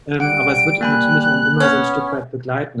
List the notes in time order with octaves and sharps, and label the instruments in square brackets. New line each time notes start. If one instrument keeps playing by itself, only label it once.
[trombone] G3 [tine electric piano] F#5 [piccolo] D7
[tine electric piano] A#3 G#5 B5 [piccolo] F#6
[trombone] B3 [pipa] C#4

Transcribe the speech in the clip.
Ähm, aber es wird natürlich einen immer so ein Stück weit begleiten.